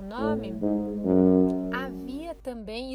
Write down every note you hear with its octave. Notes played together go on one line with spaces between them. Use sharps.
A2
G#2
F#2